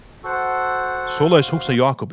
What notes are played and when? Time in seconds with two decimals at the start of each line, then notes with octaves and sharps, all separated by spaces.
0.23 F#4 A4 C5 F#5
1.21 F#4 C5 F5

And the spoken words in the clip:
Såleis hugsa Jakob